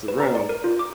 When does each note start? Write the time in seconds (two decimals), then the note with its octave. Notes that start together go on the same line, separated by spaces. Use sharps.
0.08 B4
0.20 A#5
0.35 D5
0.49 A#4
0.64 F4
0.79 D6